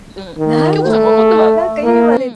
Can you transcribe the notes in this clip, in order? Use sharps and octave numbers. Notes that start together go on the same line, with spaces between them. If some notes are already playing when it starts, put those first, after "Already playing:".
D#3
A3
A#3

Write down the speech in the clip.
うん。なる京子さんもほまたは。どなんか今ねうん。